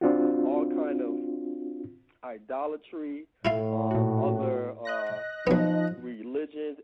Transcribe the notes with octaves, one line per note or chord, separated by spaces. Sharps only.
C4 D4 F4 F#4
A2 E4 F4 F5
A#2 F#4
D#5 F#6 A#6
F3 F#3 B3 D#4